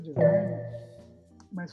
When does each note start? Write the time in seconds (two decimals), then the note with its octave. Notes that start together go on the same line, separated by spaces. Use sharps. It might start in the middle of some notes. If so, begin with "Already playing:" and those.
0.16 A#2 E3 D5